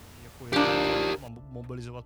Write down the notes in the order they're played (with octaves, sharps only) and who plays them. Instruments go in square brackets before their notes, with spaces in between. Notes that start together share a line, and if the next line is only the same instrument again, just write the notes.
[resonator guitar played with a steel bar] F3 D4 [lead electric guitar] G4 A#4